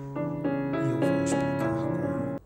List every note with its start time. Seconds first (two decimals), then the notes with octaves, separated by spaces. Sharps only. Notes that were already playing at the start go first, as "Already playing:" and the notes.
Already playing: C#3
0.16 E3 D4
0.44 C#3 C#4
0.73 C#3 E4
1.02 F3 C#4
1.32 C#3 C#4
1.60 A#2 E4
1.82 D4
1.89 F3
2.03 C#4
2.18 A#2